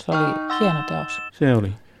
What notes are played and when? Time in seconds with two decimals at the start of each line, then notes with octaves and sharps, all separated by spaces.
0.12 D#4 G5 C#6 F6
0.50 F#5 C6 E6 A6 G7
0.63 E7
1.10 E7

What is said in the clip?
Se oli hieno teos. Se oli,